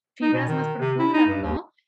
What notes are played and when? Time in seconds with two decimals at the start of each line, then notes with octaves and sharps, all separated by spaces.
0.22 D#4
0.33 B2
0.48 D#3
0.80 C3
0.99 E4
1.13 D#4
1.28 G2
1.42 D#2